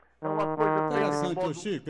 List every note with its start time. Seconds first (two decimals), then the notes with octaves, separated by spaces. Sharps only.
0.22 D#3
0.57 D#3
0.90 D3